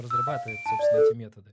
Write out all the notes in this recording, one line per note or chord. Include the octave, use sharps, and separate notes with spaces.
E6
F5
D7
A5
D5
A4